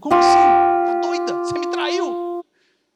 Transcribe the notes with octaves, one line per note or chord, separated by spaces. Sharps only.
F4 G4